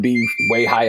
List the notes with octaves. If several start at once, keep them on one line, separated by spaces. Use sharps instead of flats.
C7
D7
D7
C7